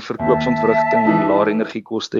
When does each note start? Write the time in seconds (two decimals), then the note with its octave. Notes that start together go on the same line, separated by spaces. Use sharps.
0.19 D#2 E5 A5
1.05 E3 D#4 E4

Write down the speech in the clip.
verkoopsontwrigting, laer energiekoste